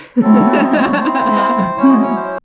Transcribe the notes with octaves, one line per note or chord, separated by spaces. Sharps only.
F#3 C4 E4 A4
D#5
C#5
C4 E4 C5
F#3 C#4 E4 C#5
D#5
C#5
C5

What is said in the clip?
ja.